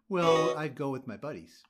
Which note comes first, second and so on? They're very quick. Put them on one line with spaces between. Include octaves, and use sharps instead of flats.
C#4 B4 F#4 D#5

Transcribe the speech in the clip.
Well, I'd go with my buddies.